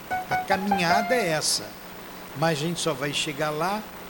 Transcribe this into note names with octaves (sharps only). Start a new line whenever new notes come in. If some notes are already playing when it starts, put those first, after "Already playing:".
F#5
F#5
G#5
G5
F5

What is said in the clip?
A caminhada é essa, mas a gente só vai chegar lá